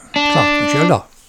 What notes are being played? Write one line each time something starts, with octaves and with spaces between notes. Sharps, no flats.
D4